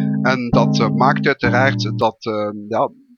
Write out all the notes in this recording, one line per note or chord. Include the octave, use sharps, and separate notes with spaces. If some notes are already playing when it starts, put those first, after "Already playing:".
Already playing: D3 G#3 C4
D3 G#3 C4
A#2 G3 D4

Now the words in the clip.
En dat maakt uiteraard dat ehm, ja,